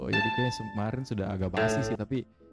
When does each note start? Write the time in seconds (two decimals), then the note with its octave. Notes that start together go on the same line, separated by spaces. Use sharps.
0.13 A5
1.57 A2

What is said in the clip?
Jadi kayak kemarin sudah agak basi sih tapi